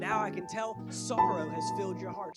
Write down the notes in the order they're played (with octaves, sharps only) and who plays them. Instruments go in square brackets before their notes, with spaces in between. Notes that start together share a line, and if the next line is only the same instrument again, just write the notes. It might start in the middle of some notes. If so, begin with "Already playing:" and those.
Already playing: [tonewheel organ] D#3 G#3 C#4 F4 G#4
[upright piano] G5 A5
[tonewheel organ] A#2 F#3 A#3 D#4
[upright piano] A5 B5